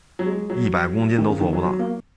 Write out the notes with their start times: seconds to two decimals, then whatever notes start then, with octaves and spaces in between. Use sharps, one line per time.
0.19 F#3
0.26 G#3
0.50 F#3
1.18 D#3
1.30 C#3
1.41 D#3
1.53 F#3
1.65 F#3
1.79 A#3